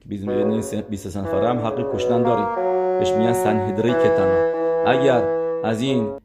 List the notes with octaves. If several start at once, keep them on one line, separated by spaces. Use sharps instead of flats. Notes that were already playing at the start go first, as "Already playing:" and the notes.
B2
C#3
E3
D3
C#3
B2
A#3
F#3
E3
E3
C#3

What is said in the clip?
که 23 نفره هم حق کشتن داریم. بهش میگن سنهدری کتانا اگر از این